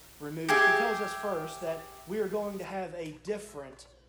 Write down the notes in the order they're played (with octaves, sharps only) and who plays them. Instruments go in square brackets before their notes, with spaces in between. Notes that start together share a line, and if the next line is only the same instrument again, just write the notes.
[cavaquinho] G4 G#4 E5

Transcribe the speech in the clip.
removed. He tells us first that we are going to have a different